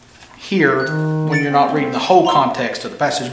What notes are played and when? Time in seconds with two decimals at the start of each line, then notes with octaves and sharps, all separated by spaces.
0.80 D#3 F#6
1.32 A6 C#7 D7
1.46 C4
2.25 A#5 C6 E6